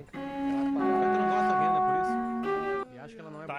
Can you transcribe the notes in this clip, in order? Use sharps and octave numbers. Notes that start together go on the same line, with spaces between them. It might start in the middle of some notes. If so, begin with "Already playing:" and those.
C#4
G#3 F#4
A#3
G4